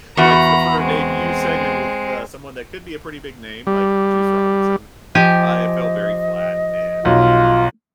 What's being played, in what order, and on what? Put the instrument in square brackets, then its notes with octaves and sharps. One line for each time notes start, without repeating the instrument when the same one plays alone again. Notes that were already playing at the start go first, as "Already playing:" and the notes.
[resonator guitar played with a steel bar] E2 F#4 [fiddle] A#5 B5
[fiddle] G#3 C4
[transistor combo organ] G3
[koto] F3 G4 G#5 [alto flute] D#5
[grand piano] B1 [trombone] F4